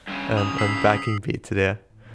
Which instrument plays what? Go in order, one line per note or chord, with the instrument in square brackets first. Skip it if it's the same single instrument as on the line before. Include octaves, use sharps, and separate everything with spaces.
[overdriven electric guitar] G2 C#3
[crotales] D#6 F7
E6 B6 C7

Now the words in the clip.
en, en backing beat till det.